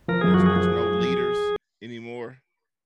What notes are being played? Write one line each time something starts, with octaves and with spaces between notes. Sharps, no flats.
F3 A#4
F#2 G#4
F#4
F3
G#4
F3